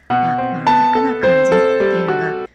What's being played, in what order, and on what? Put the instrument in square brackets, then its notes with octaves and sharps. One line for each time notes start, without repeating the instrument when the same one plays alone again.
[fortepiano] B2 [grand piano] F#5
[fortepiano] C4
[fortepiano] B3 [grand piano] A5
[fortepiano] A4
[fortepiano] C4 [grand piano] C5
[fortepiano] A4
G3
F#4